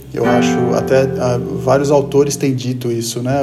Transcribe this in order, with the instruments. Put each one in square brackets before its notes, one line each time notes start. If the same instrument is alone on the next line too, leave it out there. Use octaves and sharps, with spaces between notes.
[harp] F3 B3 G4 A4 F#5 G5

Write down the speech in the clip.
Eu acho, até uh, vários autores têm dito isso, né?